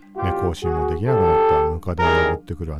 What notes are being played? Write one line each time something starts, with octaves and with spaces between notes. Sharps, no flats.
C2 B2 F#3 F4 G4
F#4 G#4
F#2 C#3 F3 G4 A4
E2 C3 D#3 G3 G#4 A#4